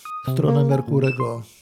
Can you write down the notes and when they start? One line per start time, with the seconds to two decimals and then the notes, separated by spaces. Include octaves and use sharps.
0.05 D#6
0.27 C3
0.48 A#3
0.71 G#5
0.88 A#2
1.04 E7
1.20 C6